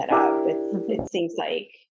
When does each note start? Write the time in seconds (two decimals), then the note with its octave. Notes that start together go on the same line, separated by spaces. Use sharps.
0.11 D4 E4 G4 A#4 E5